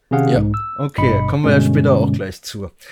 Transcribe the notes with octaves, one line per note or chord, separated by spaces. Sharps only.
C3 D#3 C#4 G#4 F5 F#5
B1 G#2
E6
G#1 G2 B2 D#5 B5 C#7
G2 B2 D3 G#3 C#4